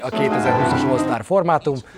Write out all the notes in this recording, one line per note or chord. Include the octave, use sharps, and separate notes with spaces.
F#3 G#3 A3
D#4 F#4 F5 G#5
G2 A#2 B4 C5 G5 A5
G2 C3 E3 F#4
G2 D3
C4 D#4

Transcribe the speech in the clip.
a 2020-as All-Star formátum.